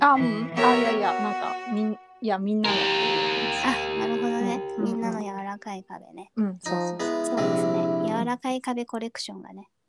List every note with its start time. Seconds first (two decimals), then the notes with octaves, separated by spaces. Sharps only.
0.15 E3
0.55 B3 G4 A#4 C#5 E5
1.02 F#4
2.65 G4 A#4
6.66 F3 D#4
7.00 G#3 B3 E4
7.37 A#1 C3 G#3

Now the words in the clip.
あ、うん、あいやいやなんかみんいやみんなのっていう話であなるほどね、うんうんみんなの柔らかい壁ね。うんそうそうそうそうですね。柔らかい壁コレクションがね。